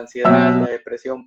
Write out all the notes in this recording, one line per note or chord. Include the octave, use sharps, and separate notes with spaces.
B2 F#3 E5 E6